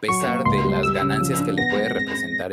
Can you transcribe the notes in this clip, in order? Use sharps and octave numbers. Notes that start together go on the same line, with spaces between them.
F#3 C#6
A#3
C#2 C6
G3
G3 E6
C#3
F3
D4
B3 A#6
G#3
C4
C4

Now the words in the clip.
pesar de las ganancias que le puede representar